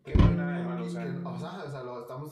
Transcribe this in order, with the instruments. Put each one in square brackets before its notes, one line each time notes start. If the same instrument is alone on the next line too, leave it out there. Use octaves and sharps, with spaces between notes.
[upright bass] F3 F4